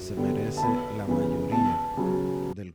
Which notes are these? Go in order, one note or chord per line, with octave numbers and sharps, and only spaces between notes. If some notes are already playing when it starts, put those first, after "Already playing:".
Already playing: F#2
D3 G3 B3
A5
E2 B5
C#3 E3 B3
E2 A5
C#3 F#3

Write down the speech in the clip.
se merece la mayoría del